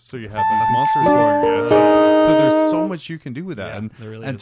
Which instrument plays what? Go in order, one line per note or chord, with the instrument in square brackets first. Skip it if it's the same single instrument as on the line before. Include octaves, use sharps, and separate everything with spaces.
[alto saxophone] A5
[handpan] D4 D5
A#4
[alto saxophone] D#4 [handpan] G#4